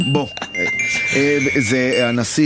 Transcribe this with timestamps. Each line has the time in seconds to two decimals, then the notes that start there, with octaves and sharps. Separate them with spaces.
0.01 F7
0.55 C7
0.79 D7
1.41 C#7
1.93 F7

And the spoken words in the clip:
בוא. אה, אה, זה